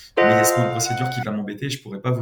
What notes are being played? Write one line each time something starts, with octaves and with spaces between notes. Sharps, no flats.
F4 A4 C5 D#5 F#5
F5
F#5